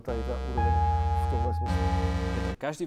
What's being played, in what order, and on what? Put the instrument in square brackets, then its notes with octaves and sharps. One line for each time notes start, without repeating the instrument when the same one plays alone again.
[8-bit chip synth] C2
[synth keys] E2 G#5
[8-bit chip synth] C2 F#2 F3